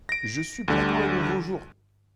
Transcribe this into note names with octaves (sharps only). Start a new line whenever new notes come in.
A#6 D7
D2 D3 G3